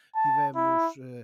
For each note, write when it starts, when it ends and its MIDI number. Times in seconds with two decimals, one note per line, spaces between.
0.15 0.46 81
0.55 0.87 64